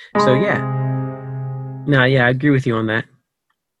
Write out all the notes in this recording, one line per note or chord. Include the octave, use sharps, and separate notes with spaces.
C3 G#3 D#5 B5 C6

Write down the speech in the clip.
So yeah, no, yeah, I agree with you on that.